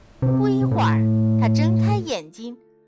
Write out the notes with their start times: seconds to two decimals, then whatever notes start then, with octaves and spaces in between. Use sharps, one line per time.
0.22 C3
0.71 A2